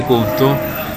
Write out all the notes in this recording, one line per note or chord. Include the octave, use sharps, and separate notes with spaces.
C#4 D4 E4 C5 D#5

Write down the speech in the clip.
conto